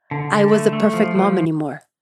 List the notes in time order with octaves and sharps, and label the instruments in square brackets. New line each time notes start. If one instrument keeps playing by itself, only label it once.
[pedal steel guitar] D3
D3
A3
A3
F3
F3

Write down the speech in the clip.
I was the perfect mom anymore.